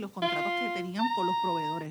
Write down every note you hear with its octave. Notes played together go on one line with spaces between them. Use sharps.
F4
A#5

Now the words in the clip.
los contratos que tenían con los proveedores.